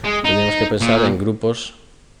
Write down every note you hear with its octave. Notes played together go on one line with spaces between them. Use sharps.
G#3
D#4
A#2